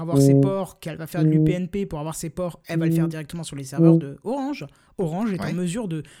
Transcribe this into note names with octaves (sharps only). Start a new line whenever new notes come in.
C#3
D#3
E3
E3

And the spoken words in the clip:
avoir ses ports, qu'elle va faire de l'UPnP pour avoir ses ports, elle va le faire directement sur les serveurs de Orange. Orange est Ouais. en mesure de,